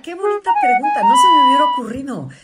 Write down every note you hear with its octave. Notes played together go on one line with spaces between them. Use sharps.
G#4
A#5
G#5
F#5
G#5
A#5
B5